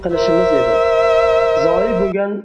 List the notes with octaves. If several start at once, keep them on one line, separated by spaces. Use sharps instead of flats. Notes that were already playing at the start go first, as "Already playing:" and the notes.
A#4 C5 E5